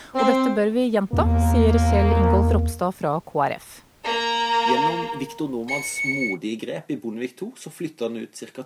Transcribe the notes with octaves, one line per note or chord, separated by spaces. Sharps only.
C4
E2 A#3
A#3 A#5
C#7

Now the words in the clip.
Og dette bør vi gjenta, sier Kjell Ingolf Ropstad fra KrF. Gjennom Viktor Normans modige grep i Bondevik II så flytta han ut ca.